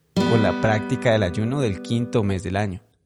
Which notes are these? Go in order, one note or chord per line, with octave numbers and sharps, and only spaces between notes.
G3 B3